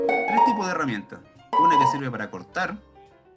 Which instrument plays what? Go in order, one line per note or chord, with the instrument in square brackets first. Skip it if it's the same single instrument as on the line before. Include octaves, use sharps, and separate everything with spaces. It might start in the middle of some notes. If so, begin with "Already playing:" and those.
Already playing: [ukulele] C#4 E4 A#4
F#5
G#5
A#5
B5
B5
A#5